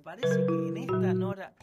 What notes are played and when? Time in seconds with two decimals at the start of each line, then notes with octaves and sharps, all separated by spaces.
0.23 C#3 F#3 B4
0.31 A#4
0.48 E4
0.89 A#2 F#3 F#4